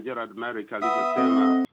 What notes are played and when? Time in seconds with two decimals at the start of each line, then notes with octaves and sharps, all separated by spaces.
0.82 B3 E5 D#6 B6
1.17 C4 A4 D#5 F#5